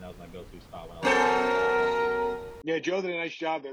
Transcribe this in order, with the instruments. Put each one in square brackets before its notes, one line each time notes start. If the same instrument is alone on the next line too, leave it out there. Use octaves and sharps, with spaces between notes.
[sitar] F#2 B3 A4 [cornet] A#4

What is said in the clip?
That was my go-to spot when I was living in uh, Long Beach. Yeah, Joe did a nice job there.